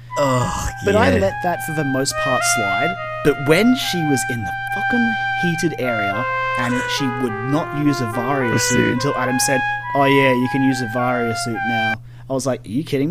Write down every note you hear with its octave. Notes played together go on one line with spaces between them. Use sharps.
B5
G#5
G5
G#5
G5
D#5
F5
D#5
F5
G5
G5
G5
F5
C5
B4
G#4
G4
F4
F4
G4
B4
C5
G#5
B5
G#5
G5
F5
G5